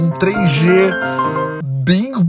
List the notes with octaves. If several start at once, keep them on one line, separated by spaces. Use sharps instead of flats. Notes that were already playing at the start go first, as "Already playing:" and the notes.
Already playing: C4
C3
D#3 F5 F6
A3
F5 F6
C4
G6
C3 F5 F6
C5 C6
D#3
C5 C6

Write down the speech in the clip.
um 3G bem